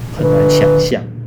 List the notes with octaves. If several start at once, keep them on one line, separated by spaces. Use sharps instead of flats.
D3 B4